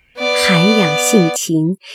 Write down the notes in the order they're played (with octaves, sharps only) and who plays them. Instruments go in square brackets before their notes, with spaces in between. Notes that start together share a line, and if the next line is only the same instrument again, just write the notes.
[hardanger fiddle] B3 D5